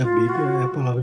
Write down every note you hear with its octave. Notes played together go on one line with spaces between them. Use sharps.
F4
F4
F#4